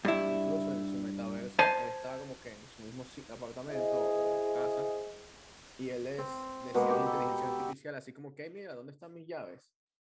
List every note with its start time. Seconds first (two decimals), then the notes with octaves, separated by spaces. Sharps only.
0.05 G2 E4
1.59 C5 G#5 A5
3.69 E4 G#4 C5 D#5
6.18 C4
6.74 B2 G#3 A#3
6.90 G4 B4
7.06 A4